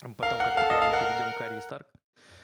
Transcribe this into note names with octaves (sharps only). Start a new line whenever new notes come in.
A#4 F5
F#5
A4 F5
D#5
F5
A#4 F#5